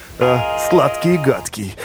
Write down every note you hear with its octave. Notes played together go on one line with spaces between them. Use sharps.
F4 G#4 A#4 D#5